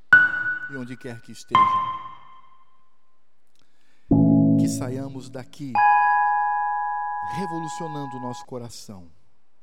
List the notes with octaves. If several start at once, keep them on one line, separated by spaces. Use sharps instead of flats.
F#6
C6
A#2 E3 A3 C#4
G#5 B5 G#6